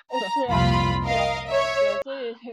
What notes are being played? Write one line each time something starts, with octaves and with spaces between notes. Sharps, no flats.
A#5
C2 F2 A#2 F4 B5
A#4 D#5 F5
C#5 E5